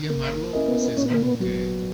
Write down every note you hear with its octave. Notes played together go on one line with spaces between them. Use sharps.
A#3
C#4 E4 A#4 D#5
B3
A#2 C#4
B3
A#3
B3
F#3 B3 F#4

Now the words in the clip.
llamarlo, pues es como que pues